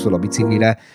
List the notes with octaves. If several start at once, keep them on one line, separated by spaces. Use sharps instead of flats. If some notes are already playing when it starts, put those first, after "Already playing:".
Already playing: G2 F3 A#3 C#4
A2 F3 A#3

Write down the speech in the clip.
föl a biciklire,